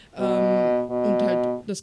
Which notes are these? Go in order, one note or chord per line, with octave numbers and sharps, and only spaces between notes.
B2
B2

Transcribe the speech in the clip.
ähm, und halt das